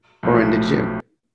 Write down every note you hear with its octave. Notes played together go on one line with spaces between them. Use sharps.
B1 A2 F3 A3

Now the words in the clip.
or in the gym.